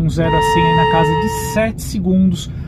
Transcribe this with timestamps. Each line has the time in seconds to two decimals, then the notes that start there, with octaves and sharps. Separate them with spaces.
0.23 A4 A#5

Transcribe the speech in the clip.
um 0 a 100 aí na casa de 7 segundos,